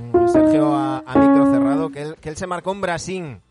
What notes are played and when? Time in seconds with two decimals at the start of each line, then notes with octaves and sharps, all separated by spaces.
0.14 F4
0.34 D#4
1.15 C#4